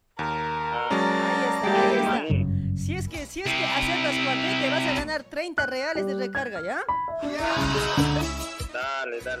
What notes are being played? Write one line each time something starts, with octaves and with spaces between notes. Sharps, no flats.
D#2 A#4
F#3 G#3 C#4 D5 A5 A#5
G3 G#3 A#3 E4 G4
G1 F#2 C#3
C3 E4
F#6
G3
G#6
F6
B5
E5
D4
E4
C#3
G#4
D3